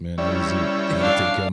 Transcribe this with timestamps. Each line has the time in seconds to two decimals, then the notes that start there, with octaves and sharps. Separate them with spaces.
0.18 G3 C#4 E4 D5
1.01 D4 F5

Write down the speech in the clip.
man. That was it. I had to take care of